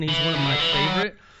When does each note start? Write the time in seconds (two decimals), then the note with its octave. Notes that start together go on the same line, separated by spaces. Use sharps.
0.08 E3
0.35 C#3
0.47 D3
0.59 E3
0.72 G3
0.85 F#3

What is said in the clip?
He's one of my favorite